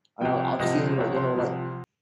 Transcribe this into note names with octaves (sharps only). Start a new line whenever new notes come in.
C2 C3 F3 G5
C2 C3 F3 D#5
C5
C2 C3 F3 C#5
C6
C2 C3 F3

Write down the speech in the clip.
and I, I've seen like you know like